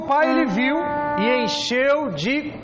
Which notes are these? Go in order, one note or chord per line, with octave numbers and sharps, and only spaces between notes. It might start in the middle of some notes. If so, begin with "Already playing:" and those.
C4
D4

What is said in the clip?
pai ele viu e encheu de